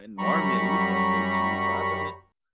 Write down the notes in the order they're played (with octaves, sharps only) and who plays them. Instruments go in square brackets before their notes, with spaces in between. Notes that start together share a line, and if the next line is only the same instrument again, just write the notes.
[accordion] F#2 G3 A#5 B5 C#6